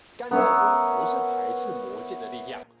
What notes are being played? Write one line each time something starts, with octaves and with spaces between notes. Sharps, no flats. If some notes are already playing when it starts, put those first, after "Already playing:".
B3 A#4 C#5 E5